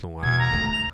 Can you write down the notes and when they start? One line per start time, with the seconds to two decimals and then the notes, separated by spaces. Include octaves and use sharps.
0.23 B2 G#6
0.39 A#5
0.51 D2 A3
0.72 F7